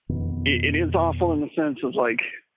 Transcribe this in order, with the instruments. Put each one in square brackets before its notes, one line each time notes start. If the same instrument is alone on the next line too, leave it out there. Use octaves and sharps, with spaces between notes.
[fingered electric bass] F2 B2 D#3 B3